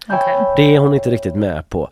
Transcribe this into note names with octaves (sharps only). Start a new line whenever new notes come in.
C#5 E5 G5 G#5 B5 G6